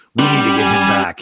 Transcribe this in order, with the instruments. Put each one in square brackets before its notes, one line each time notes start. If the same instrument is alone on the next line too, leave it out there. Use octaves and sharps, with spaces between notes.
[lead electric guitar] G3 [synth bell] C#4
[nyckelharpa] G#5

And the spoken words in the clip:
we need to get him back.